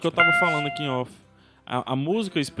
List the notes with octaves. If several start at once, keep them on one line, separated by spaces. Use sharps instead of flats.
F5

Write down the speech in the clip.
que eu tava falando aqui em off. A, a música